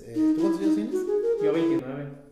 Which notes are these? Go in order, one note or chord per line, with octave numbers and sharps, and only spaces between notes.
D#4
E4
D#4
F#4
G#4
A#4
G#4
E4